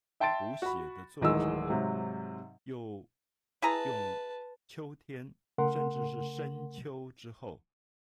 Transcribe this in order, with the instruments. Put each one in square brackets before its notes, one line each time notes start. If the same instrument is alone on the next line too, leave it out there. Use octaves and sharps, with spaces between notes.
[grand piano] E5 G5 A5 C6 A6 D7
F#4 B5
D1 D#3 E3 G#3 E6
G#2 C3 F#3
[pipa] E4 G#4 A#5 [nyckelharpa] B4 A5
[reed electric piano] C#3 A3 A#4 F#5 C6